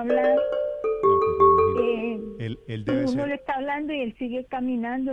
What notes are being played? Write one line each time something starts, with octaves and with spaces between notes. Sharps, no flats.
A#4 D5
A#4 D5
C5
C5
A4
G4
A4
G4
A4
A#4
C5